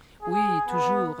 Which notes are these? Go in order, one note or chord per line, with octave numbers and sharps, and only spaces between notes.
G#4
B3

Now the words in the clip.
Oui, toujours.